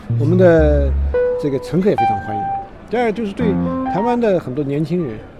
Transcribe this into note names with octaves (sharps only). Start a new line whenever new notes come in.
A#2
C#2
B4
G5
F2
C4
G5
A#5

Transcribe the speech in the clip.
我们的。这个乘客也非常欢迎。第二就是对台湾的很多年轻人，